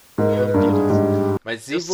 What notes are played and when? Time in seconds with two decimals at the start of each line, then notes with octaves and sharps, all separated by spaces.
0.18 G#2 A#4
0.36 B4
0.47 B4
0.54 G2 A#4
0.71 G#4
0.90 G#2 G4